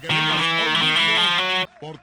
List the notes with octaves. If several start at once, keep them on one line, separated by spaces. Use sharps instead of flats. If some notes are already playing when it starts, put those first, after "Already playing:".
D#3
F3
E3
D#3
E3
D#3
E3
F3
F#3